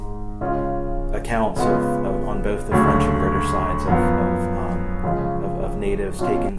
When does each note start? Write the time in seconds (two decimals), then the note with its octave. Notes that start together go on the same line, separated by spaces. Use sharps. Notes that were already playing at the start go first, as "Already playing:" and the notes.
Already playing: G#2 G#3
0.41 C#3 G#3 C#4 F4
1.56 C#3 G#3 B3 F4
2.72 D2 C#3 F#3 A3
3.87 F#2 F3 B3
5.04 C#3 F3 G#3
6.19 B2 F#3 C#4 F4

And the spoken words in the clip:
accounts of, of on both the French and British sides of of, um, of, of natives taking